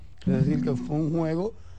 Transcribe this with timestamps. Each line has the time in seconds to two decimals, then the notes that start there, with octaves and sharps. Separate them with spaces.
0.27 F#3
0.33 A3
0.40 D#3
0.47 F3
0.53 B3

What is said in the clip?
Es decir, que fue un juego